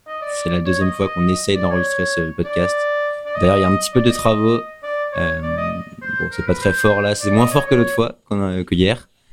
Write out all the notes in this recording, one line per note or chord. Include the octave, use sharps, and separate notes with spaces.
D#5
D5
C#5
D#5
D5
C#5
D5
D5
D#5
D5
D#5
D5
C#5
D5
D#5
C5
A#4
B4
C5
D5
D#5
C#5
C#5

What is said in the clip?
C'est la deuxième fois qu'on essaye d'enregistrer ce podcast. D'ailleurs, il y a un petit peu de travaux. Euh, bon, c'est pas très fort là, c'est moins fort que l'autre fois, que hier.